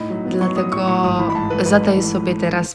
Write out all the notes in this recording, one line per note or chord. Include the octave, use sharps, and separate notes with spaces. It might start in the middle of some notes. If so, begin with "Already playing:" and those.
Already playing: A2 D#4 B5
F#3
B3
F#3 C#6
F#3 D#6
A2 C#6
A2 C#6
G#1 D#6
E3 B5
B5
G#2 A5
A3 B4
G#2 B4
A3
E3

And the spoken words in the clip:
Dlatego zadaj sobie teraz